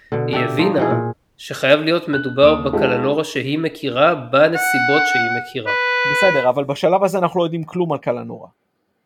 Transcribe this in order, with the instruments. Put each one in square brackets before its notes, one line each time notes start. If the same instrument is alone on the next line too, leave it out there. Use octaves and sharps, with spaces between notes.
[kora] B2 D3
D4 G4 D5 E5
F3 D#4
B2 E3 G#4
A#2
[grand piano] F#6
D#2 D#6 D7
G#3 D#4 F4 G4 A4
[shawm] F#5
B4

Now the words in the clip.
היא הבינה שחייב להיות מדובר בקלנורה שהיא מכירה בנסיבות שהיא מכירה. בסדר, אבל בשלב הזה אנחנו לא יודעים כלום על קלה נורה.